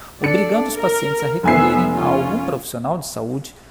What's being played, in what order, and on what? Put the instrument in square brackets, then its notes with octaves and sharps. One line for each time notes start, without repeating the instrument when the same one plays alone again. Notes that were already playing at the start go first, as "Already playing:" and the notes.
[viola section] D4 A4 D5 [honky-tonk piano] C#7
[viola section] A#4
[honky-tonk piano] F1 G#5 C7 [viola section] B3 E5
[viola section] C#4 F4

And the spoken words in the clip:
obrigando os pacientes a recorrerem a algum profissional de saúde